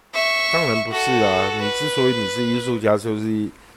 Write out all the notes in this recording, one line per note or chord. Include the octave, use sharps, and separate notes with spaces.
E5 C#6
F#4 A4
B4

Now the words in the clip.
当然不是啊，你之所以你是艺术家，就是